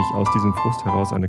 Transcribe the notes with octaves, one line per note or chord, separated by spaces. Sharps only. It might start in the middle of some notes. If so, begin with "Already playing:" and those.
Already playing: B2 A5 B5 C6
B5 D6
A5 C6
G5 B5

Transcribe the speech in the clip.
ich aus diesem Frust heraus eine